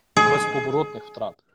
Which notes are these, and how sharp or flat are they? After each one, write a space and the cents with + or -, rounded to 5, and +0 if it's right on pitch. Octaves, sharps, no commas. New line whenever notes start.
G#4 +25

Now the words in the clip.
безповоротних втрат.